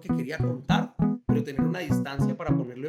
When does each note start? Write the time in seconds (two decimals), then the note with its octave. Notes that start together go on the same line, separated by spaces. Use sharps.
0.09 E3 B3
0.40 B2 B3
0.69 E3 G#3 B3
0.99 E3 G#3 B3
1.29 B2 G#3 B3
1.59 E3 B3
1.90 B2 F#3 B3
2.19 C#3 E3 G#3 B3
2.49 C#3 E3 C#4